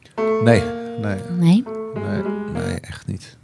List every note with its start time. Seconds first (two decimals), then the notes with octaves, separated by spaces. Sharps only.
0.18 A3
0.47 A#3
1.66 A3
1.96 G#3
2.16 G3
2.25 G#3
2.55 A#3